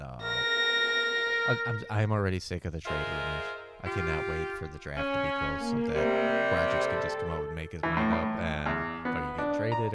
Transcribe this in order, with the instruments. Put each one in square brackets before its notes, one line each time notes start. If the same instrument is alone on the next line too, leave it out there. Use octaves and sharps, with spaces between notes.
[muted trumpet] A#4 [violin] A#6
[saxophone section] F4 G#4 A#4 C5 D#5 E5
F4 G4
C#4
[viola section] A#3
[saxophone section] C3 G3
[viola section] A4
[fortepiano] E3
A2
A2
E2
B3
D4
A#5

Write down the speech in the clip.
uh, I, I'm I'm already sick of the trade rumors. I cannot wait for the draft to be close so that Rodgers can just come out and make his mind up. And are you getting traded?